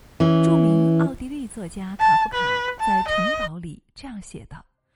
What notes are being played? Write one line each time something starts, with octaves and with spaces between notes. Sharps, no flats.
E3 C#4
A5
B4
A5
D#5